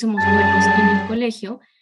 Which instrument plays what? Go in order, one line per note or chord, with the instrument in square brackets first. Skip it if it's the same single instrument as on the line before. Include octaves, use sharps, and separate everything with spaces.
[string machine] F#2 G3 G#4 [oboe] A5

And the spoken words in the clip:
somos buenos en el colegio,